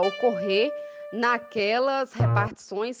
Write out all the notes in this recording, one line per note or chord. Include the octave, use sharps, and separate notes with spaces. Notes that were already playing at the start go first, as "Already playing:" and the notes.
D5
A#2